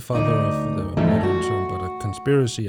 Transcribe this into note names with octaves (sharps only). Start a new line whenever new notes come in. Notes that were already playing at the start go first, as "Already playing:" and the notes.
D2 D#4 D5
F3 G3 A3 C#4 D#4
F#4